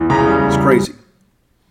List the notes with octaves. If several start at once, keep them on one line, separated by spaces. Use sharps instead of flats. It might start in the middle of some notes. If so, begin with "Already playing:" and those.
Already playing: E2
C#3 A#5
G3
E2